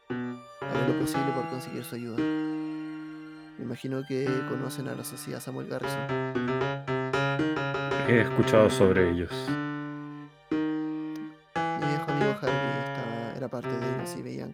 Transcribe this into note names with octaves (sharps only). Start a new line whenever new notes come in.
B2
C#3
C#3
D#3
D#3
E3
D#3
D3
C#3
C3
B2
C3
C#3
C3
C#3
D#3
C#3
C#3
C#3
C3
C3
C3
C3
B2
C3
B2
C3
C3
D3
D#3
E3
E3
E3
G#3
C#3
C3
C3
F3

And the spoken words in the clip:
Haré lo posible por conseguir su ayuda. Me imagino que conocen a la sociedad Samuel Garrison. He escuchado sobre ellos. Mi viejo amigo Harvey estaba, era parte de ellos y veían